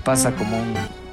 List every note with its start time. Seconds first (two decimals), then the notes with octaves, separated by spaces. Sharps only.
0.09 C3 C4
0.36 F#3 G#5 F6 C#7
0.58 G4
0.74 G2 A3 G5 F#6 B6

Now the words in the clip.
pasa como un-